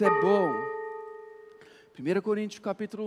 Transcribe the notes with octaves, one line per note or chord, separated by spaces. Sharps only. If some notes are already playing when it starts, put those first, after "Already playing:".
G#4 A4 A5 D#6 A#6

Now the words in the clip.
é bom. 1 Coríntios, capítulo